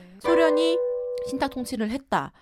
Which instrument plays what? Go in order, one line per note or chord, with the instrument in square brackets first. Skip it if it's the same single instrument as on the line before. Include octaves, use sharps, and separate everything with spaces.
[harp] B4 D5 G5 C6 A6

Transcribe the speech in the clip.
소련이 신탁 통치를 했다.